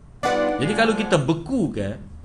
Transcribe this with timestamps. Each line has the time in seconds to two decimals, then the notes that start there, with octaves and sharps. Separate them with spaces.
0.23 G3 B3 D4 D#4 F4 B4 D5 F#5
0.62 F3 G#3 G#5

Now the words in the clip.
jadi kalau kita beku ke